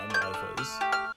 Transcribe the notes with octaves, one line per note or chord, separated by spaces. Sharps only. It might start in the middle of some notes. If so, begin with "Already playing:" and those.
Already playing: D4
A3 G6
F6
A3
A3 F6
G4
F6